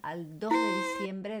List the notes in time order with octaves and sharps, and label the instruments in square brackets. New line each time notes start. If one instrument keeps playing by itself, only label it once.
[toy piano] E4 [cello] C5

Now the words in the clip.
al 2 de diciembre